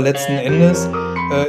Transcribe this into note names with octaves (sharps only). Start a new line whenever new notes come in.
C#5 F5
F2 C4 G4
A#4 C#5
A#4 D6 D#6
B5 C6 C#7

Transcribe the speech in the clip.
letzten Endes äh,